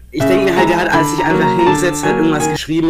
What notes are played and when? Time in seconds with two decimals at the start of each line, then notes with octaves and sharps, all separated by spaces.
0.20 C#3 E5
0.57 E3 G#3 A#5
0.93 D3 B5
1.18 A#5
1.30 F#3 A#3
1.43 A#5
1.59 A#5
1.67 D3 A5
2.03 F#3 A#3 G#5
2.40 D#3 G#5